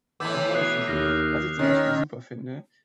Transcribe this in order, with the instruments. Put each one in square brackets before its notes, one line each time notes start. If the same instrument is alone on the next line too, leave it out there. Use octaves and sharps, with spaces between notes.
[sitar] A2 E3 B3 [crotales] D6 E6 G6
[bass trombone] B2 [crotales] D#6 F#6 C7
[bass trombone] D#2 [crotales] D#6 F6 A#6
[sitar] D#3 [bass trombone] C#4